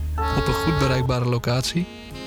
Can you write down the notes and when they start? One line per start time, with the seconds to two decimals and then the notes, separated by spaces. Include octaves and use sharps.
0.18 C#4 A4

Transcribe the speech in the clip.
op een goed bereikbare locatie